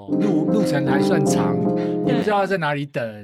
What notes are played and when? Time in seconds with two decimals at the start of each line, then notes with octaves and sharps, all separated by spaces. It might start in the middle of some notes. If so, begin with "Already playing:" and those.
0.08 D3 G3 C4 D#4
0.47 F3 C4 D#4
0.86 D3 G3 C4 D#4
1.26 C3 F3 G#3 D4
1.65 F3 G#3 D#4
2.04 D3 F3 G#3 C4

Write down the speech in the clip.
路路程还算长，也不知道在哪里等。